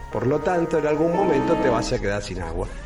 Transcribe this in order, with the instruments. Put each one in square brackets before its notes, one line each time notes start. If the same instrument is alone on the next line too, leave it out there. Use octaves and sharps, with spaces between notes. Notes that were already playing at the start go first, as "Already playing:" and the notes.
[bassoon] D#3
[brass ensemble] C2 A#2 D#4 [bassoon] A4